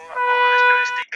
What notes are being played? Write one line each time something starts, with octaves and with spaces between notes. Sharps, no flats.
B4